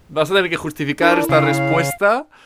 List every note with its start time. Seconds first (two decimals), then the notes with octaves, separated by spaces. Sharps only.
1.01 D4 E4 A#4
1.29 C#3 F5